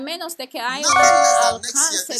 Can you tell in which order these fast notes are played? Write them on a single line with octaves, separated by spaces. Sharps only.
D6 C#6 F#5 D5 F5